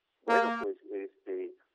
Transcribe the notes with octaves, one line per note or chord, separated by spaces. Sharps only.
A#3